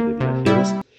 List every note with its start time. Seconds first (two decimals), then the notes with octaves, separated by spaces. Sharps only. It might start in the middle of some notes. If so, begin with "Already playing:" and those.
Already playing: A#3
0.20 C3
0.46 G3 E4